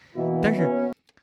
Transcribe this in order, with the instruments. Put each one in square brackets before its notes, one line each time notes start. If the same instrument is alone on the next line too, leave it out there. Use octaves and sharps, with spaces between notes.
[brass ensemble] B2 E3 A#3 E4
B3 C#4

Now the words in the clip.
但是